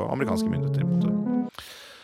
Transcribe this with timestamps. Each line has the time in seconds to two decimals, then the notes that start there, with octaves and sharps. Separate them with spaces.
0.19 A3
0.51 C#3
0.81 F3
1.01 G#3
1.26 B3